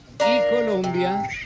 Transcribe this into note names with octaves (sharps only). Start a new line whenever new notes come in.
D4 A#4 F5
C3